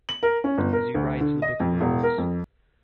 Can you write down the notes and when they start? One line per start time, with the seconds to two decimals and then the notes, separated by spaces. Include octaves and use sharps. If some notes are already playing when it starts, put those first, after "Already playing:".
0.09 F#7
0.23 A#4
0.44 C#4
0.58 G1
0.73 A#4
0.95 D2
1.20 D3
1.42 D#5
1.60 F2
1.81 E1
2.03 A#4
2.18 F2